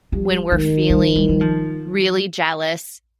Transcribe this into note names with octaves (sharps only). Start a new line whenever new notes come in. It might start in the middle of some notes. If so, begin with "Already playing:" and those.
F3 G3
D#3 G#3
G3
G3
G3
F3